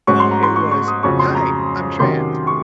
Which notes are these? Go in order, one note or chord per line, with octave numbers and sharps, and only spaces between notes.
G#2 F#3 C#4 C#6
C6
A#5
C6
C#6
C#6
D#6
F2 C#3 F#3 C#6
C6
A#5
C3 D#3 F#3 C#4 C6
C#6